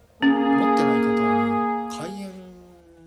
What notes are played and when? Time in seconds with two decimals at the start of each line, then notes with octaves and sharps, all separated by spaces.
0.22 A#3 C#4 G#4